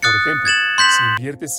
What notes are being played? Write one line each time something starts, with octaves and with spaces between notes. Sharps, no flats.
D#6 F#6 A6 C#7
G#6 A6 E7 F#7
C6 G6 B6 F#7